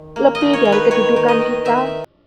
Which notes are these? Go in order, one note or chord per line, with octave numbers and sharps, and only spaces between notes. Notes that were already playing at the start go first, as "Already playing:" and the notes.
Already playing: D#3
A#3
D#5
D#3
C#5
D#3
B4
D#3 C#5
D#3
D#5
D#3
D#3 E5